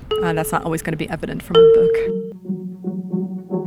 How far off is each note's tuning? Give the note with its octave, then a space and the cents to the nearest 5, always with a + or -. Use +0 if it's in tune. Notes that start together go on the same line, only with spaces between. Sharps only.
A4 -35
A#4 -45